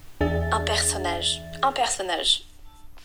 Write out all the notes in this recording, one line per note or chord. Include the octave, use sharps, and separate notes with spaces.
E2 D4 G#4 E5 A6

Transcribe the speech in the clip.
un personnage. Un personnage.